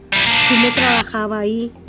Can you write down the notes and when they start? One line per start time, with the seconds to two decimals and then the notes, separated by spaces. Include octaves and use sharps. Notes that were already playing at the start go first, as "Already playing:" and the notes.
0.13 G3 E4
0.27 A#3 D4
0.77 F2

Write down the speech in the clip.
Si no trabajaba ahí